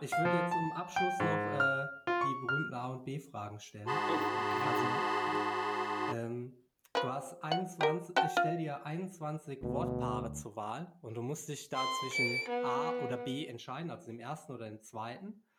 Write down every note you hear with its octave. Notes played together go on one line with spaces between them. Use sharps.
F5
F3
A5
G5
G#2
F6
F4
C#6
F6
G#2 F#4 G#4 A5 B5 C6
F3 B4
F#5
G4 A#4
F#4 G5 A5
F4
D2 B2
C6
D7
B3